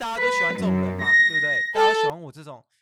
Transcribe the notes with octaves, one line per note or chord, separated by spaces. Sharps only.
B4
F#2
A#6
A4